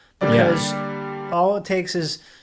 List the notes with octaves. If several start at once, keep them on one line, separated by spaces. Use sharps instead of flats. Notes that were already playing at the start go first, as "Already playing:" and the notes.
D3 G3 A#3 D5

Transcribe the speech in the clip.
because all it takes is